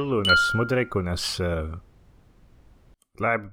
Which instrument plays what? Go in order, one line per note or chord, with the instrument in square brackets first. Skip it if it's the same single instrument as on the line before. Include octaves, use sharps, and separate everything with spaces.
[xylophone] F6 F#7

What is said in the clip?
وناس مدرك وناس آه، لاعب